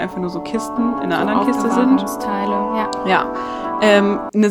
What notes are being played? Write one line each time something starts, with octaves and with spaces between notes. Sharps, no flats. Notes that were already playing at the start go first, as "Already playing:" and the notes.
Already playing: F#3 A3
D3
D3
A3
C#3 C#4
C#3 C#4
F#3 B3
C#3 C#4
A3 C#4
D4
C#4
A3
D4
A2
B3
F#3
A3 B3
A3
G4
B2
G4
B2
E4
A2 F#4
G3
E4
G3
E4
D4
G3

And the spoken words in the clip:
einfach nur so Kisten in einer so anderen Kiste sind. ja. Ja. Ähm, eine